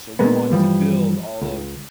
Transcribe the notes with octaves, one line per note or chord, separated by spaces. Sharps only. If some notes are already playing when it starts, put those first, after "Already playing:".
A#2 G#3 A#3 B3
G2 E3 F3 G3
C#2